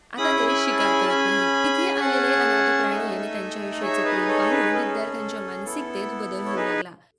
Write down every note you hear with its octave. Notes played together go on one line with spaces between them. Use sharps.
C#4 E4 G#4 B5 D#6
G#5 B5
A5
G#5 B5
A5
C#4 G#4 G#5 B5
G#5
C#4 G#4 F#5 A5
A3 D#4 A4 E5 G#5
D#4 G#4 C#5 E5
B4 D#5
D#5
A4 C#5
A4
B4
C#4 G#4 A4
B3 E4 A4
C#5
D#4 G#4 B4